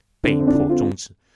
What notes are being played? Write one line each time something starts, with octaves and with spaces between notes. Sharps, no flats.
D3 C4
F2 C4
D4
D3
C4 F4